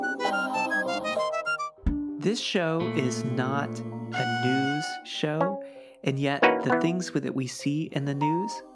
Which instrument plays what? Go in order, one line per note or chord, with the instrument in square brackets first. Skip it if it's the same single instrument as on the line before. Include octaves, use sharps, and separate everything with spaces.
[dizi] F#6
B4
F6
A5
G#6
F5
D#5
C6
E5
F6
D6
[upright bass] D4
[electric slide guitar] A#2 A3
[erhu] F#5
[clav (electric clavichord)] C#4
E3 A#3 C#4 D#4 F#4 B4
E3 B3
[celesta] A#5